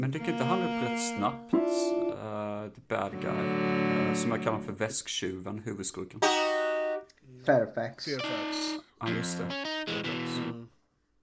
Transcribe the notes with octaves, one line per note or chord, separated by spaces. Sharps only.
A#3
D4 E4 F4 E5
A2 D3 F#3
D#4 F#4 G4
D#4 D5
F2
C#4
D#4
E3 G#3
B2 E3